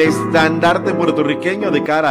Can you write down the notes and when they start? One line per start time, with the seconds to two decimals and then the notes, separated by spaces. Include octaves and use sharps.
0.05 A2 F#3 B3 E4 G4
0.83 G3 C4 E4 G#4 C5
1.61 E3 G3 B3 E4 A4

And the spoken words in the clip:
estandarte puertorriqueño de cara